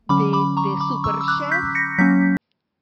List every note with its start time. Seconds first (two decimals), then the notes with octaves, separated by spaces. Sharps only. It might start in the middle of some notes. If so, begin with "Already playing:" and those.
0.09 D3 F#3 C#4 B5 D6
0.33 B5 D6
0.57 A#5 C#6
0.81 B5 D6
1.04 C#6 E6
1.21 E6
1.28 D6 F#6
1.51 G6 B6
1.75 A#6 C#7
1.98 F#3 A#3 C#4 G6 B6